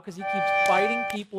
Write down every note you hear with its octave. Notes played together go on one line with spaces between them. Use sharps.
D5 G5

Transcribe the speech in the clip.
because he keeps fighting people